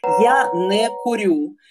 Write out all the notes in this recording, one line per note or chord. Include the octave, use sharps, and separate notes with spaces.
B4 C#5 F#5 A#5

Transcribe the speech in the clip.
Я не курю,